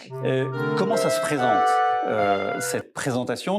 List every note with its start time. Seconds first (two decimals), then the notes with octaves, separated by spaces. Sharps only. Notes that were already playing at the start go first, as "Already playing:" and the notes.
0.08 C3
0.52 D3 A3 C4 D4 A#4
0.93 C5 E5
1.39 G4 A4 B4 D5 F#5
2.18 F5
2.48 C3 B4